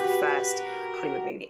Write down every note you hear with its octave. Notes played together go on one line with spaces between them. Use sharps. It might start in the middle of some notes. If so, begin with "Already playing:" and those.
Already playing: F#4 G4 B4
A#4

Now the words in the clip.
the first Hollywood movie